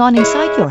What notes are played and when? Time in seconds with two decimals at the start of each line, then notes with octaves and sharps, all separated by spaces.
0.17 G#3 C#4 E4